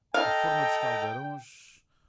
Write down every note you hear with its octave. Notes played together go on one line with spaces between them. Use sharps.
A4 D#5 F5 G5 A#5